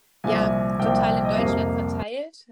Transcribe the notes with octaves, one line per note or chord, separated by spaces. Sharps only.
C2 A#2 F3 G#5
C2 A#2 F3 G5
D#5
F2 C3 G3 A#3 F5